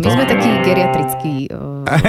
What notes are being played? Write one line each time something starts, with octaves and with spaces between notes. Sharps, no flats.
F3
C3
G2
A#2
C3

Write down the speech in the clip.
Áno, my sme takí geriatrickí uh,